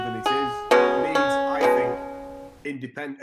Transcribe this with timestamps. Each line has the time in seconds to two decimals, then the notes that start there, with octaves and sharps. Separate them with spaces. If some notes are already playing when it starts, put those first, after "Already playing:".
Already playing: F#4
0.26 G#4
0.71 B2 G#3 B3 C#4
1.15 C#4
1.61 B2 G#3 B3